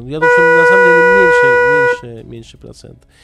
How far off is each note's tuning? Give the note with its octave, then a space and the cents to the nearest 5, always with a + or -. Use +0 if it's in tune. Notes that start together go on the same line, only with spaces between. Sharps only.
B4 -20